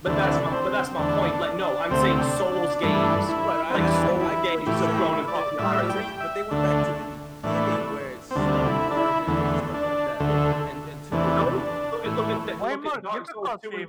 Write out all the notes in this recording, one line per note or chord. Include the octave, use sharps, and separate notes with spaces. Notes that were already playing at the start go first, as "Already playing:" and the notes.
D2 C3 E3 A3 D4
D4
C4
E2 D3 A3 D4
D4
D4
D2 C3 A3 C4
D4
D4
G2 E3 A3 D4
E4
C4
E2 E3 G3 D4
E4
A2 E3 A3 G4
E4
D5
A2 G3 E5
G5
E5
D2 D3 A3 D4
A2 E3 A3 D4
C4
D2 C3 G3 D4
E4
D4
E4
E2 D3 A3
D4
D2 D3 A3
E2 C3 E3 A3 D4
D4
A2 E3 A3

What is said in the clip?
But genre. that's my but that's my point. Like, no, I'm saying Souls games. Right, right. Like I, I, Souls no, I get what games you're have saying, grown in but the- popularity. the re- but they went back to the beginning where it's slower, you know what I mean, stuff like that. Yeah. And and two, So, look at look at Way look at Dark Souls two and